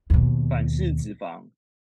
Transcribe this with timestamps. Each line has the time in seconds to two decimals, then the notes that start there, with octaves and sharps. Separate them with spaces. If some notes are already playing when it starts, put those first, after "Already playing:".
0.10 D#2 B2